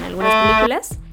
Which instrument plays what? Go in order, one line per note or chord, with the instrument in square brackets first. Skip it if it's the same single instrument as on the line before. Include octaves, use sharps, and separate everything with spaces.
[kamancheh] A3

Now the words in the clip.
algunas películas.